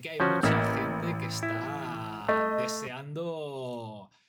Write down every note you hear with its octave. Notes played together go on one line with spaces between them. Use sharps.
F3 C#4 F#4 G6
A1 A#3 E5 F#5
E4
A3 D#5